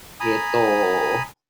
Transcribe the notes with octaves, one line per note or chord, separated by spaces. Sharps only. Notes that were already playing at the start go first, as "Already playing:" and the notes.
G#5 A#5 B5 D#6